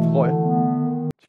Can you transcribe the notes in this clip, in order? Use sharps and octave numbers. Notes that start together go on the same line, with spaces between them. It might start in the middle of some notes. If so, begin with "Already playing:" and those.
Already playing: B2 E3 A3
D3
B3
D#3